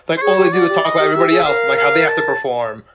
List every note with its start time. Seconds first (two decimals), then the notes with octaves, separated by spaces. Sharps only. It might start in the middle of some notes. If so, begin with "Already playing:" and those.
0.18 C5
0.22 G#4 C#5
0.37 G4
0.52 F#4 D5
0.69 G4
0.85 D#5
0.99 G4
1.15 G4 E5
1.31 G#4
1.46 A#4 F5
1.78 F5
2.08 A5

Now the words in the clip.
Like all they do is talk about everybody else and like how they have to perform.